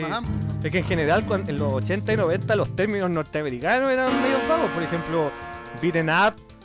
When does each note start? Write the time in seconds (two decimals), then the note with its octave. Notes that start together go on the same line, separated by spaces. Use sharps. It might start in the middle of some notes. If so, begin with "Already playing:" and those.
0.23 D2 G#2
0.84 D#1 A2
1.18 G2 A3
1.58 G#2
2.10 A2 C3 E3
4.07 A#2 A#3 C#4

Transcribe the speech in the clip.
Más amplio. Es que en general cuan- en los 80 y 90 los términos norteamericanos eran medios vagos. Por ejemplo, beaten up